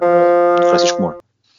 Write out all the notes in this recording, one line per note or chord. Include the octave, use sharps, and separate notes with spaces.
F3